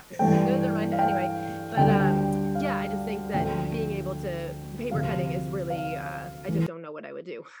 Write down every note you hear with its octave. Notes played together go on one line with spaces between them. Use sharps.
G2 E3 A3 G5
F5
G5
D2 D3 G3 G5
G5
F5
D2 D3 F3 A3 G5
D2 C3 F3 A3 F5
F5
E3 A3